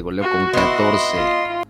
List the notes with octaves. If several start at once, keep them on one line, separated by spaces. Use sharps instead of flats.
F#4
B3 E4 D#5 C6
F4